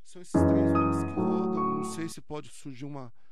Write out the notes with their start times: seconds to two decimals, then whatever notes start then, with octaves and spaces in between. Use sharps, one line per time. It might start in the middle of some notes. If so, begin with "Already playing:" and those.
0.34 F#2 E3 G#3
0.75 D#6
1.16 A2 F#3 A3
1.57 C#6